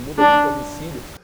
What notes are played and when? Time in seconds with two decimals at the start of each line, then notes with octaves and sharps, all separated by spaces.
0.18 D4